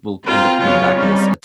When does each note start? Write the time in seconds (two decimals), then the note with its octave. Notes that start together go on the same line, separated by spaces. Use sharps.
0.25 C4 F4 G5 A#5
0.59 C#3 F#3 G#3 B3 F4 C#5
0.96 G3 C4 C#4 D#4